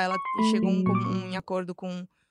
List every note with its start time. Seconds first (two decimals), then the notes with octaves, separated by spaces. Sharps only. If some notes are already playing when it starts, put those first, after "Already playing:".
0.11 C#6
0.25 C6
0.38 A3 B5
0.63 F#3
0.86 A#2 C#6
0.95 D6
1.04 C#6
1.10 F#3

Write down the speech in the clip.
Ela chegou um, um em acordo com,